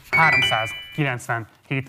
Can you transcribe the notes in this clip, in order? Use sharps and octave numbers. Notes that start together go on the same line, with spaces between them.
C#7
B6
D7
F#7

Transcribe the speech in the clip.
397